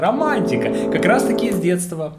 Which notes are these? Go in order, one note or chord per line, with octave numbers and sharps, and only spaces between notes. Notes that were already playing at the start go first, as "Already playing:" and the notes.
C3 E3 A3 B3 C#4 G4